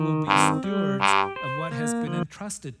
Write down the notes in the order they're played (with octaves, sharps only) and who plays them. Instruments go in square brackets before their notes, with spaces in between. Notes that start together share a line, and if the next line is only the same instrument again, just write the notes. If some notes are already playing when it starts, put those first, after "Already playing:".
Already playing: [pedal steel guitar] D#3
[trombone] G2 [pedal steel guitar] C4
[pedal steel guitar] G3
[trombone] G2 [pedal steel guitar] G4
[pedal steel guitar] C5
A#3
F3